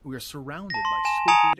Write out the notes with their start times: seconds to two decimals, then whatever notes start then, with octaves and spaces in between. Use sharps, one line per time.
0.70 A5 A#6
0.85 C6
1.05 G#5 E7
1.28 G#5 A#5 D#6 G#6 C#7 F7